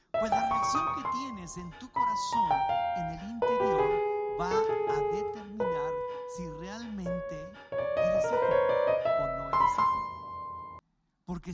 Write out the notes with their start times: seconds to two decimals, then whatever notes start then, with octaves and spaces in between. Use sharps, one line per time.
0.14 E5
0.32 G5
0.51 C#6
0.63 C#6
0.75 D#6
0.87 C#6
1.05 C6
1.96 B5
2.33 A#5
2.51 G5
2.69 F5
3.42 B4
3.60 G4
3.78 G#4
4.51 A4
4.69 G#4
4.87 G#4
5.60 B4
7.06 C#5
7.72 C#5
7.78 D5
7.97 D#5
8.14 D#5
8.24 A#4
8.33 B4
8.42 C5
8.51 C#5
8.69 D5
8.87 D#5
9.05 E5
9.53 C6
9.60 B5
9.78 C6